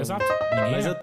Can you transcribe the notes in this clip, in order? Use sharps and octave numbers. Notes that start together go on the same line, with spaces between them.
C5
D#5
D#5
E5
C5
D#5